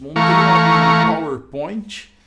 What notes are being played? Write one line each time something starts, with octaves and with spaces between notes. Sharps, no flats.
E3 A3 F5 A#5 C#6